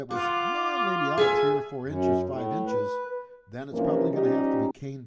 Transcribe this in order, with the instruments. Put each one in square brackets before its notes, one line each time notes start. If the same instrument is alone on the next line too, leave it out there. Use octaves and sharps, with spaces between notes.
[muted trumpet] F4 [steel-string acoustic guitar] F#5 [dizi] D6
[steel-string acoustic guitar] G#4 E5 G#5
[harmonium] F#2
A2
B4
[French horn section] G2 C3 E3 F3 A#3 C#4
F3 G3 C#4 D#4 G4